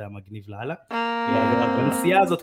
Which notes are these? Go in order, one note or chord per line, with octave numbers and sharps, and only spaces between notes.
A#3
C4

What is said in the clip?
היה מגניב לאללה. בנסיעה הזאת